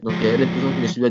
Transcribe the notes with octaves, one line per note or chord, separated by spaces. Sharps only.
F3 G#3